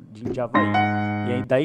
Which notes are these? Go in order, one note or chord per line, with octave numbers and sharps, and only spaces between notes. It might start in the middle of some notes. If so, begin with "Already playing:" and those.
G#2 C6 A#6
F#5